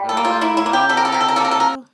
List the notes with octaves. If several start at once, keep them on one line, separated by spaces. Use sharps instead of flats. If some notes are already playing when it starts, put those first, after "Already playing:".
Already playing: G3
A4
A#3
F4
A#3 E4
E4
A#3
G4
G3 A4
A#4
A4
C3 A#4
A4
A#4
A#3 A4
A#4
A4
A#4